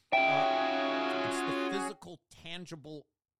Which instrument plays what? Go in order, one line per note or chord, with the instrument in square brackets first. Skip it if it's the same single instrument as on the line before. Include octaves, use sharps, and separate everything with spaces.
[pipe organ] C#4 F#4 G#4 [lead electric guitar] F4 E5 [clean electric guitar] G5